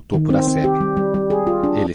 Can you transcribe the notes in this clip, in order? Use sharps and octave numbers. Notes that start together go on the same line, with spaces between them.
D#3
C4
C4
G4
G3
G3
G3
G#4
F4
D4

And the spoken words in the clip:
topo da sebe. Ele